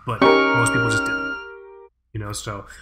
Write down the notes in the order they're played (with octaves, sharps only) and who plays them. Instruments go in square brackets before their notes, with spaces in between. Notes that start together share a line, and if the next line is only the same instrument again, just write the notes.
[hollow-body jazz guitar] C#4 D#4 [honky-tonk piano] G4 A#4 [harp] C#6 [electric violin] F6